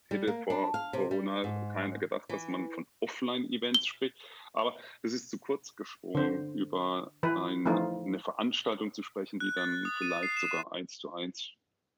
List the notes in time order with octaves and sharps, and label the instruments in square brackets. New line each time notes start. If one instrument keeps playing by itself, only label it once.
[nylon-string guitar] G3
A#3
D4
F5
C3
G3
G#2
E3
[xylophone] G7
[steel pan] D3 C5
E3 B4
E3 F3 A3 D#4 F4
[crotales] F#6
A6
D#6
D#7
C7
E7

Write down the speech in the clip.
Hätte vor Corona keiner gedacht, dass man von Offline-Events spricht. Aber es ist zu kurz gesprungen, über ein, eine Veranstaltung zu sprechen, die dann vielleicht sogar eins zu eins